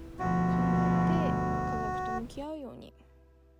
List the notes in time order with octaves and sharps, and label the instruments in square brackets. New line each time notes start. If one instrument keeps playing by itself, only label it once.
[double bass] D2 B2 [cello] F3 [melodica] F#4